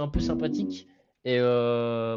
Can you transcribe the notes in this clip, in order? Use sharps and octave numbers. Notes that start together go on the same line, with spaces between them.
A2 B3
G2
F#2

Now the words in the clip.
un peu sympathique. Et euh,